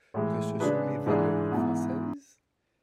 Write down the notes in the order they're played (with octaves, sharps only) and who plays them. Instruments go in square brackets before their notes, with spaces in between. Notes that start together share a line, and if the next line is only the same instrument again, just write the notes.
[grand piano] A2 E3 G#3
C#3 G#3 D4 G#4 B4
G#2 E3 G#3 D4 G#4
G#2 E3 B3